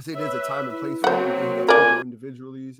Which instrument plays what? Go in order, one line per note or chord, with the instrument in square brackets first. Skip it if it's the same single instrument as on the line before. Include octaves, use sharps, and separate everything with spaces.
[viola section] B4 E5 [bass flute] C#5
[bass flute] E4
[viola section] F#3 A#3 C4 [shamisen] C5 F#5 [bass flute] C#5
[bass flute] F4 [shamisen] A#4 D5 [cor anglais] G#5